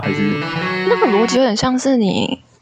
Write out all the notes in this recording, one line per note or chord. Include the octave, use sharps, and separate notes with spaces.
D3
E3
E3
F#3